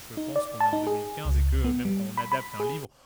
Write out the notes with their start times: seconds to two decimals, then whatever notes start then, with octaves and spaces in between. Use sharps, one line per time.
0.17 D#4
0.36 D5
0.60 A5
0.73 D#4
0.87 G#4
1.25 C#2
1.64 B3
1.85 G3
2.17 B5
2.32 B5
2.60 G#4